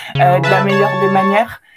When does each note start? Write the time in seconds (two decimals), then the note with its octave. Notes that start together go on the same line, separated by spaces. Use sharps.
0.15 C#3
0.43 B4 E5 A5
0.69 C#5 A5